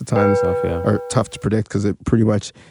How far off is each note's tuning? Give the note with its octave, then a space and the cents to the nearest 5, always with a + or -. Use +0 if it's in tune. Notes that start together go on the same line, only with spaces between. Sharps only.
B4 -20 G5 +20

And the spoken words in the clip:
of times Tough, yeah. are tough to predict because it pretty much